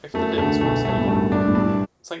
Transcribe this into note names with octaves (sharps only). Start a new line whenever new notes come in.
F#2 F#3 A3
D2 D3 A3
B1 B2 A3
G2 A3
A2
G2
F#2 A3
G2 D4
A2
G2 D4